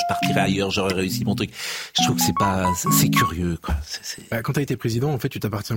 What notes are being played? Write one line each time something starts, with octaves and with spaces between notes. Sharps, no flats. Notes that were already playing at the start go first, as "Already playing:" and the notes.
Already playing: F5
C#3 F#3 C#4
B2 G#3 B3
F3 B3 F#5
G#5
C#6
B5
B5
D#3 G#3 C#4 C#6
C#6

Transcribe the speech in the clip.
je partirai ailleurs, j'aurai réussi mon truc. Je trouve que c'est pas, c'est curieux, quoi. Bah, quand tu as été président, en fait, tu t'appartiens